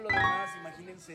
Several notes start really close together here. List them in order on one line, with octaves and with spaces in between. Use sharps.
B6 G5 G#6 A#6 C#6